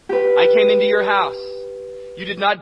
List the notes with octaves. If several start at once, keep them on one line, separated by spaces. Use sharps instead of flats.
G4 B4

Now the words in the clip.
I came into your house. You did not